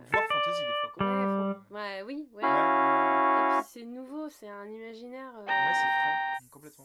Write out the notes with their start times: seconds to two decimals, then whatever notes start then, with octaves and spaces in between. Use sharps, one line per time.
0.14 A4
0.30 D5
1.00 G3
2.43 C#4 E4 F#4 F5
5.47 G5 A#5